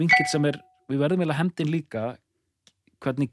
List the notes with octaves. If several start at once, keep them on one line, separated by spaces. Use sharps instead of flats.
F#5 B6 C#7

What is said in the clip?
vinkil sem er, við verðum eiginlega hendin líka hvernig